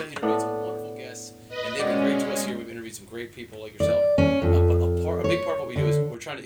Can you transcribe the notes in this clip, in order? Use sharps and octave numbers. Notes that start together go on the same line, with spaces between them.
A2 B3 D4
B4 D#5
B2 G#3 C#4 D5 G5
D5
C#4
F2
C#5
D3